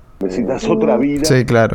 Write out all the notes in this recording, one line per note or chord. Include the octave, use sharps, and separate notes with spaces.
F#2
A3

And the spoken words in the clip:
necesitas otra vida Sí, claro.